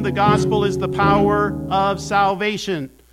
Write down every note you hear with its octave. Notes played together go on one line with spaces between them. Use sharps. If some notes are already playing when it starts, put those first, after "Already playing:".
Already playing: E2 C#3 E3 B3
D#2 C#3 F#3
D#2 D#3 G#3 C#4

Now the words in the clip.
the gospel is the power of salvation,